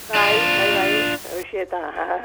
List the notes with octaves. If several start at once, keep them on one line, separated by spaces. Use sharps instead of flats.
D4 F4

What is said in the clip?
Bai, bai, bai, hoxi eta,